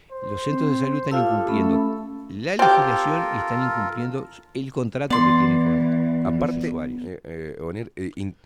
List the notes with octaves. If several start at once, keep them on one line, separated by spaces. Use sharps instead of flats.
C5
C4
F4 G4 A4 F5 E6
A3 C#4 B5
C4 F4 G4 A4 A#4
E3 B3 D5 C6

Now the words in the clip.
Los centros de salud están incumpliendo la legislación y están incumpliendo el contrato que tienen con, con Aparte, los usuarios. eh, eh, Onir, eh,